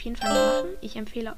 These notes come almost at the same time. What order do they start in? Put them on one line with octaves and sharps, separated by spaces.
G5 E5 D4 C5